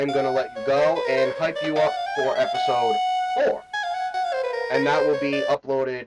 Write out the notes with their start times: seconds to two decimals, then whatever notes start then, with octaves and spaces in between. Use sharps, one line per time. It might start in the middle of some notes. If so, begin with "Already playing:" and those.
0.08 F5
0.16 F#5
0.56 C#5
0.76 C5
0.96 B4
1.05 A#4
1.17 C5
1.25 C#5
1.35 C#5
1.56 D5
1.76 F5
1.86 F#5
1.97 F5
2.06 G5
2.15 G#5
2.25 D#5
2.35 E5
2.44 F5
2.55 F#5
3.73 G#5
3.83 F5
3.94 F#5
4.14 F#5
4.24 F5
4.33 C5
4.44 B4
4.53 A#4
4.74 A#4
4.83 B4
4.93 C5
5.13 C#5
5.33 D5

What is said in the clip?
am gonna let you go and hype you up for episode four, and that will be uploaded